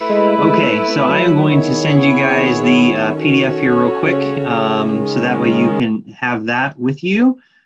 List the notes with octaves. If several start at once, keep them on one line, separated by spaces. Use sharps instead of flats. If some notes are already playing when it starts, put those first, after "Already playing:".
Already playing: A3 E4 B4
G#3
G#3
F#3
D#3 B3 E4 G#4 C#5
C#3
D#3
C#4 F#4 A4 C#5
C#3
C#3
D#3 G#3 C#4